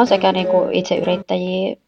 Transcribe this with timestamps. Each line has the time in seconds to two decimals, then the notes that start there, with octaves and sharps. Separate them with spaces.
0.06 F#3 G#3
0.38 F#3 G#3
0.96 G#3
1.04 G3 A3